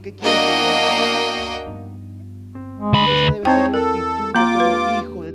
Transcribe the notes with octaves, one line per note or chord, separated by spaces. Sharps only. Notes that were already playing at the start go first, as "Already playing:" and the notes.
A#3 D4 F#4 D#5 F#5 G5
G#3
D2 B5
B4
C4 D#4 C5 C#5 G5
A4 A#4
A#3 F4 A#5 D6
B4